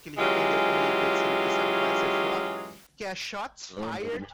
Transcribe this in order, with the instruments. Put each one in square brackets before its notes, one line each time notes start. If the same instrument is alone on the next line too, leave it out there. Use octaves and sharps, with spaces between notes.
[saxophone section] E3 F#3 G#3 C#4 F4 G4